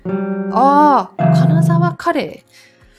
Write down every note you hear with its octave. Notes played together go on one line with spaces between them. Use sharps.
F#3 G3
C#3 E3 F#3 E5 F5